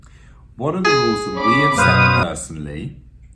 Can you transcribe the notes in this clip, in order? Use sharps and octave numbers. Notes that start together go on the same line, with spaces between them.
G#4
C#4 B5 D6
F#2 B2 B4 C5 F5 D#6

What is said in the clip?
What are the rules that we have set personally